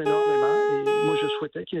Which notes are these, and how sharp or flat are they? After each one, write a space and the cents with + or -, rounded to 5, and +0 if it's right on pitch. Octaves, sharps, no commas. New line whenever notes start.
G#4 +5
G#4 +25